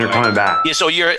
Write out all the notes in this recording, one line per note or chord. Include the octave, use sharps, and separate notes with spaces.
C#6
C6
F6
F#6
E6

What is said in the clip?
you're coming back. yeah. So you're